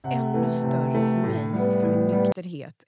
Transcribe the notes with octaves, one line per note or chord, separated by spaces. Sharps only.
C3 F#5
E3 A3
C3
E3 A3
A2
G3 B3
A2
G3 B3